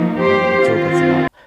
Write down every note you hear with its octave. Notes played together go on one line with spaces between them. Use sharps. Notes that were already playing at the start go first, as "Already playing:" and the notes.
Already playing: F3 A#3 D#4
G4 C5
D#3 C4 F4